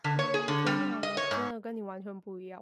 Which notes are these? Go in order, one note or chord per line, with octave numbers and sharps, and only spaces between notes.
D3
C#5
G#4
D3
G3
D#5
C#5
G#2